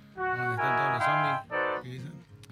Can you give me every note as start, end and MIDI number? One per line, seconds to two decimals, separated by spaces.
0.18 0.53 66
0.58 0.94 64
0.58 0.94 66
0.58 0.94 70
0.58 0.94 75
0.58 0.94 80
0.98 1.36 64
0.98 1.36 75
0.98 1.36 77
0.98 1.36 79
0.98 1.36 80
0.98 1.36 84
1.51 1.75 63
1.51 1.75 66
1.51 1.75 69
1.51 1.75 71
1.51 1.75 72
1.51 1.75 74